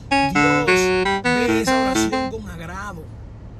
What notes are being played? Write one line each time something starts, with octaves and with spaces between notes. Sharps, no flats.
C#4
D3
F#3
G3
B3
A2
C4
A2
C4